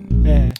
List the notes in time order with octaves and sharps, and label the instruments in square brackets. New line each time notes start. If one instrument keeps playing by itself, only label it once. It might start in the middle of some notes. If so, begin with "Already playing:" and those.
[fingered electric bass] A#1